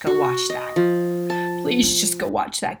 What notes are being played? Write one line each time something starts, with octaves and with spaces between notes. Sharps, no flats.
F#4
D#5
F3
A5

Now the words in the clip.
go watch that. Please just go watch that.